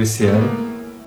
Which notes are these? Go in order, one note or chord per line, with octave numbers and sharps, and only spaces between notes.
G#3
A3
B3
A#3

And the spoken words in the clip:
esse ano.